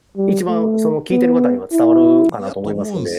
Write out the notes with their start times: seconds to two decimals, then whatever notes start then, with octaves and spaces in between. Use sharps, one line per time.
0.17 G3
0.48 A3
1.11 B3
1.73 E4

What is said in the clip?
一番その聞いてる方には伝わるかなと思いますので。